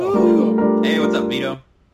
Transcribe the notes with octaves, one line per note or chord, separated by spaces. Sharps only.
G3 A3 D4 F4 A#4
G3 D4 F4 A#4
G3 D4 F4 A#4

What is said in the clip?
Welcome. Hey, what's up, Vito?